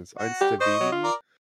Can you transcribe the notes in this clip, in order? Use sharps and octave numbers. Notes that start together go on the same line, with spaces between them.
F#4
G4
C5 D#5 C#6
F#3
F4
A#4 D5